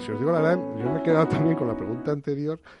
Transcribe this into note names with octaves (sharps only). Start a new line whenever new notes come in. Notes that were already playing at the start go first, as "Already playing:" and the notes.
Already playing: B3
B3
A3 C#4
F#4
C#4 E4
B3 D#4
F#4
C#4 E4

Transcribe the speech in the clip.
si os digo la verdad, yo me he quedado también con la pregunta anterior